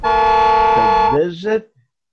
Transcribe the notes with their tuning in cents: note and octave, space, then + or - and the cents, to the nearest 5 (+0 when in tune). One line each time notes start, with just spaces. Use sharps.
A3 +40 A#4 +35 A5 -35